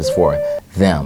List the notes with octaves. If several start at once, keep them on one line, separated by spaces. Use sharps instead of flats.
C5
D5